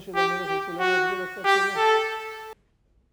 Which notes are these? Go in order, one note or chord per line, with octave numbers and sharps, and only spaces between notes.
G4
G4
F#4
G4
A4